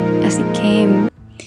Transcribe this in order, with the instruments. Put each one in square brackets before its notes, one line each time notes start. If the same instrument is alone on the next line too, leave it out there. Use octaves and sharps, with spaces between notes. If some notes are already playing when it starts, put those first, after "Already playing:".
Already playing: [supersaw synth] A#2 F3 G#3 D#4 A#4